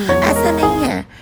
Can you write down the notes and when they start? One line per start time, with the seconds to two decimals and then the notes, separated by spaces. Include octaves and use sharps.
0.08 E2 C#5
0.26 G#3
0.36 A#4
0.44 G#3
0.62 G#1 G#4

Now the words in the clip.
ایسا نہیں ہے۔